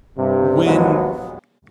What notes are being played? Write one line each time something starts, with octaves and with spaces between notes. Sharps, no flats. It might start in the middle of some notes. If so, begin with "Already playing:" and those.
G2 C3
A#1 D#2 D#3 F#3 G#3 B3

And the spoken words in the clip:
when